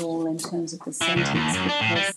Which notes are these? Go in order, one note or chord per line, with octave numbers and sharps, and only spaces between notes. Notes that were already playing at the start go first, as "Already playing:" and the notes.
E3
C#2
D#2
F#2
D4
A2
G3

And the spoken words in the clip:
all in terms of the sentence because